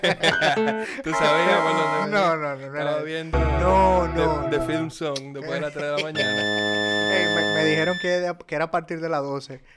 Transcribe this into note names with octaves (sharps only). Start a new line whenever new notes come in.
F#6 G6
A3
C#4 A#4 E5 C6
C#2 B2 E4 E5
G#2 A6